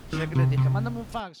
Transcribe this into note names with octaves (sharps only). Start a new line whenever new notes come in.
D#3
C3
C3